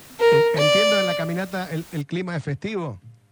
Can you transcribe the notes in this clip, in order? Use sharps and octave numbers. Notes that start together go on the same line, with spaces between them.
A#4
D5